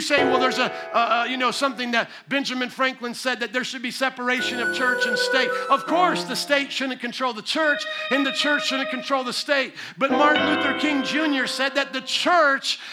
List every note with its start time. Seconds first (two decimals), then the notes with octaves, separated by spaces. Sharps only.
0.18 F#4 G#4 A4 B4 E5 F#5
4.38 G#2 F3 F4 F#6
4.79 G3 B4 C5
5.50 E6
5.87 F3 D#4
7.63 D#5 D#6
10.10 B3 C4 D#4 C5 G5
10.36 G2 E4 C5 F#5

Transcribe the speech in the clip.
say, well, there's a, uh, you know, something that Benjamin Franklin said that there should be separation of church and state. Of course, the state shouldn't control the church, and the church shouldn't control the state. But Martin Luther King Jr. said that the church